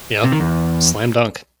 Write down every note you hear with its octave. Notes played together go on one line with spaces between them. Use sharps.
C3
D#3
E2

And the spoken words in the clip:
Yeah. Slam dunk.